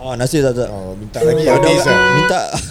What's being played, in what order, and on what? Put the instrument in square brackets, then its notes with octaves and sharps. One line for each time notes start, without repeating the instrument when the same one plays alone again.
[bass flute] E3 [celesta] A#4
[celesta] F4 A#5 C#7 [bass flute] C#5
[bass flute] F#3 [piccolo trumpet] B4 [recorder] F#6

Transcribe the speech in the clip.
Ah, nasi tak tak. oh, Minta lagi dah habis lah Minta